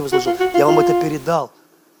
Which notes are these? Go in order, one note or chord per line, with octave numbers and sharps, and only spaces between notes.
F#4
F4
F#4
F4
F4